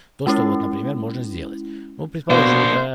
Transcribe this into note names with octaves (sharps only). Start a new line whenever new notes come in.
G#3 C#4 E4
B2 A#3 D4 C5 F5